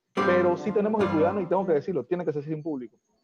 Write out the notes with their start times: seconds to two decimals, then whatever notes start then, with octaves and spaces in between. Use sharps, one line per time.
0.17 G2 D3 F3 G3 C4 G4
0.58 D3
0.68 F3
0.79 G3
0.88 A3
0.99 G2 G3 D4 F4
1.09 C4
1.19 D4
1.30 C4
1.40 F3
1.51 F3
1.60 G3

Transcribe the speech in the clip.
Pero sí tenemos que cuidarnos y tengo que decirlo. Tiene que ser sin público.